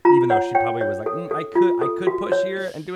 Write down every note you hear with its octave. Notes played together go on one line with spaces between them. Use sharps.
F4 A#5
C#5 F#5
C#5 G5
C#5
A4
A4
F4
A4
F#4
C#5